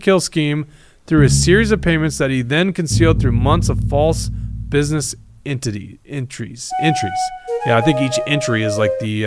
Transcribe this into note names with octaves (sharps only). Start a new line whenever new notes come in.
C#2
A1 G2 A#2
F#5
A#4
G#5
D#5
D#5
D#5
D#5
C5